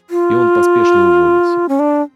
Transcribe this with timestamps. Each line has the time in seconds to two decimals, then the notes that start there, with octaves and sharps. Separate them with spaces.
0.10 F4
1.69 C#4
1.79 D4